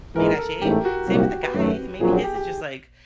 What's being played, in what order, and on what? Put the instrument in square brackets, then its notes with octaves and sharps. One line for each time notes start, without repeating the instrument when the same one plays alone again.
[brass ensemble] A#1 G#2 E3 G#3 [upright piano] A#4
[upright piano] A4
[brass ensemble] A1 G#2 E3 A3 [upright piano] G4
[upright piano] F#4
[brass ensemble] C2 A#2 F#3 A#3 [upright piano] F#4
[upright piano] G4
B4
[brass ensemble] F#2 D#3 F#3 A3
[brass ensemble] A#1 A#2 F#3 [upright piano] G#4
[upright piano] G4
G4
G4